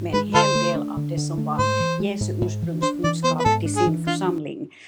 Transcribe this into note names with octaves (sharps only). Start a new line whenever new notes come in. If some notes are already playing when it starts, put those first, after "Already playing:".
Already playing: G#2
G#3 B4
D3 F4 A4 C5
A3
D4
D3
D3
A3
G#2 C5
E3
G#3
G#2
G#2
E3
D4 C5
E3 D5
B3 C5
B4
G#2 A4
D4
G#4
E3
D4 F4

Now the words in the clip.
med en hel del av det som var Jesu ursprungsbudskap till sin församling